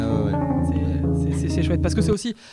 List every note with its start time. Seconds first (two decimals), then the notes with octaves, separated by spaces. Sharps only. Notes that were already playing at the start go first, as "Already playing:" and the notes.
Already playing: E2 C#4
0.10 C#3 E3 D4
0.33 D4
0.41 C#4
0.50 C4
0.57 E2 C#4
1.03 C#3 E3
1.49 E2 D#4
1.97 C#3 E3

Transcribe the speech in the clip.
ah. C'est Ouais. chouette parce que c'est aussi